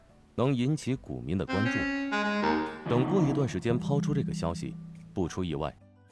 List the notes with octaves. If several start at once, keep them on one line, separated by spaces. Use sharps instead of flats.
C4
C#4
G#3
G#3
D#2
E2 D3 D#3 F3 F#3
E3 G3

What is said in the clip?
能引起股民的关注。等过一段时间抛出这个消息，不出意外，